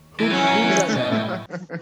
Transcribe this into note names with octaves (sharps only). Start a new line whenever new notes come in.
E3
F#3 C#4
E3
F#3
E3
B2
A2